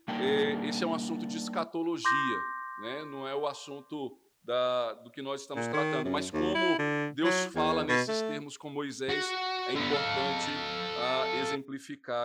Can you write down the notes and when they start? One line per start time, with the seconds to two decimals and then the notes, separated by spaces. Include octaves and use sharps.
0.08 G3 A#3 D4 D#4 A#4 G5
2.05 C6 D6 G6 A#6
5.56 A#2
5.73 D#3
6.04 F#2
6.33 D#2
6.55 E4
6.79 D3
7.24 F#3
7.55 E2
7.89 B2
8.08 A3
9.10 F#4
9.75 D3 B3
9.94 A4 F5